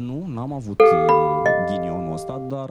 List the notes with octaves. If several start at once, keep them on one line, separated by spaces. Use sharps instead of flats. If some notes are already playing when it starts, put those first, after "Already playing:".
G4 A4 F5
B5
D#5